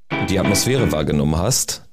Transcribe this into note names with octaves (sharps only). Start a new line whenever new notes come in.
C#3 E3 A3 E4 G4
C#3 E3 A3 E4 G4
D3 F#3